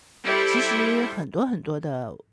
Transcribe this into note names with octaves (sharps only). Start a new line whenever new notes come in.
G3 E4 G4 A4 C5 E5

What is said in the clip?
其实很多很多的